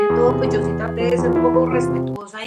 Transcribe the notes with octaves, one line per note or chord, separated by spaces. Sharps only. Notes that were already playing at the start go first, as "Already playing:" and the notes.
Already playing: G#4
E2
C3
E2
E2
E2
F3
E2
F4
E2 E4
E2
C3 F4
C3